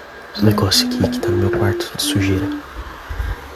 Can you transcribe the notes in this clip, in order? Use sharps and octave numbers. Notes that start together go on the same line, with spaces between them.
G#3
B3
F4
D4